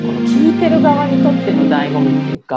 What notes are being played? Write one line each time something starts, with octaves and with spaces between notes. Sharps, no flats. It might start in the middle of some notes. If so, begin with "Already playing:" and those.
Already playing: G#2 D#3 A#3 F4
G4
A#2 F3 G#3 C4 F4
F2 D3 G3 C4 D#4
D#4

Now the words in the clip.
この聞いてる側にとっての醍醐味っていうか。